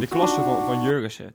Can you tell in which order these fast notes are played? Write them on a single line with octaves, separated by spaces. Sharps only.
F#4 F4 D#4 D4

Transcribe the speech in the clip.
de klasse van, van Jurgensen.